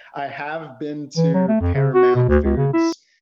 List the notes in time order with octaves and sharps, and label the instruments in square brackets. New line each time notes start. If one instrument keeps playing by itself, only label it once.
[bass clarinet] E3
F#3
A3
F2
C#3
F#4
B2
D2
C#2
C#3
E4